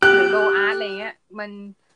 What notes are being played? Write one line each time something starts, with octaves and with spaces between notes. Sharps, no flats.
G4 F#6